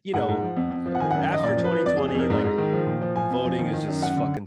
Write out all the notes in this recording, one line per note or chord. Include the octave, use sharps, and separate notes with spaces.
G#2 F#5
G#2
F3
F2
F2
F3
F#5
D#3 G#5
F#5
F#2
F#2 D#5
A#2 D5
F3
B4
F3
F2 D5
G#4
F2
G#4
F2 A#4
G#2
G#2
D#3
F3
A#2
F3
F3 G#5
F2
F3
D#3
D#3
F#2
F#2 F#5
D3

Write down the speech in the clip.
you know, uh, after 2020, like voting is just fucking